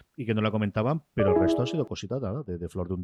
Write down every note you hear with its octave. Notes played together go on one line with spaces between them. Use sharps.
D5
G#4
E4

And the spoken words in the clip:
y que no la comentaban, pero el resto ha sido cosita de, flor de un